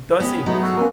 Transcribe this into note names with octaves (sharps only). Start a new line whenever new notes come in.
B3 C#4 G4 D#5
F#3 G#3 A3 B3 D#4 D#5
F#4 A4 F#5
A#3 B3 C#4 A#4 B4 F5 G#5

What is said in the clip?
Então, assim, o